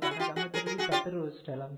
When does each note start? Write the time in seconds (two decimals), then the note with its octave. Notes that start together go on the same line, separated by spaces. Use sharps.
0.02 E4 F#4
0.11 G#4
0.19 F4 G4
0.36 F#4 G#4
0.54 G#4 A#4
0.66 G#4 A#4
0.78 F#4 G#4
0.92 F4 G4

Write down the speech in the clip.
karena kamu terlibat terus dalam